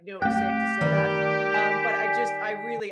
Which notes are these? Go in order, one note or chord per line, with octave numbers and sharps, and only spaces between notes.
A3 G4 G5 F#6
D#3 G3 D4 B4
G#5 B6 D7